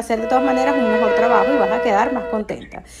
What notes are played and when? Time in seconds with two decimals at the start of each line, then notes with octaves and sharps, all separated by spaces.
0.19 B4 E5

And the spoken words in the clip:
a hacer de todas maneras un mejor trabajo y vas a quedar más contenta.